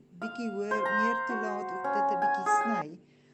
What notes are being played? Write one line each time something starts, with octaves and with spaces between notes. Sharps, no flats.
F5
C5
A#5
F#4
C#4
G#5
G#4
G#5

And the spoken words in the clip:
bietjie hoër meer toelaat of dit 'n bietjie sny.